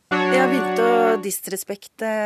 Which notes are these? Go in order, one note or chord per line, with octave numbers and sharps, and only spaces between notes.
F#3 D4 F#4 C#5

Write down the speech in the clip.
Jeg begynte å disrespekte